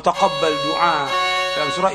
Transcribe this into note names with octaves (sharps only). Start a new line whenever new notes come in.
C#5
F#4 C#5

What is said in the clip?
taqabbal du'a dalam surah